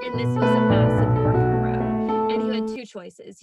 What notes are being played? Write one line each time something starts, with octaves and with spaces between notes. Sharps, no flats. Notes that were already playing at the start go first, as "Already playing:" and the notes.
Already playing: B4
B2
A4
A3 B4
B4
B1 D5
B4
B1 A4
A4
B1
F#4
A3
A3
A3 A4
A3